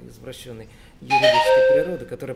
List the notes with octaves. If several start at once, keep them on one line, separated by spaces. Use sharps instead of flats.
G#5
D#5
A#5
C5